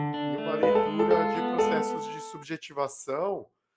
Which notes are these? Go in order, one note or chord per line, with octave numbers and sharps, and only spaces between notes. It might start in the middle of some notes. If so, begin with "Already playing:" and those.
Already playing: D3 A4
D4
A3
G#3 B4
A4
G#3
A4
F4 A4
B3
G#3 A4